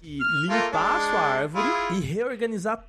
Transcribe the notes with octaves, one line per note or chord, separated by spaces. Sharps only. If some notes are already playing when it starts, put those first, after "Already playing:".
F6
A3 A#3 F4
G#3 D4
E4 F4 G#4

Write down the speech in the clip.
e limpar a sua árvore e reorganizar